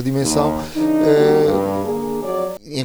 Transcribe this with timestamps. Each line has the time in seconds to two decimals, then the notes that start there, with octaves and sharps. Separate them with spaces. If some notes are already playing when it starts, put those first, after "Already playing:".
0.22 D#2
0.75 C#3 E3 D4 D#4
1.15 G3 A#3 C#4 D4 F#4 G4
1.44 G2
1.86 D3 A#3 D4 G#4
2.23 F2 F#3 C#5 D5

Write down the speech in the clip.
dimensão em